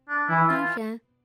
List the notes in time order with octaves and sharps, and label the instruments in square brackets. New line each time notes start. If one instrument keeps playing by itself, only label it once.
[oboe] D4
[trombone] E3 [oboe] E4
[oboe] F4